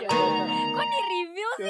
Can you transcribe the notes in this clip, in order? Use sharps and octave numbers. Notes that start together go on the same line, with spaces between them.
D2 D#3 B3 A#5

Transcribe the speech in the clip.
yang batang Kok di review sih?